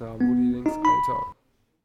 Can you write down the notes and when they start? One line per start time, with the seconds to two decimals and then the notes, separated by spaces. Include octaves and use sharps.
0.21 B3
0.66 D#4
0.85 B5